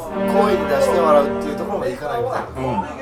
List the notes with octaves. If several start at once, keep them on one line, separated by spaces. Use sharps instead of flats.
G3 A#3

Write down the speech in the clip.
声に出して笑うっていうところまでいかないみたい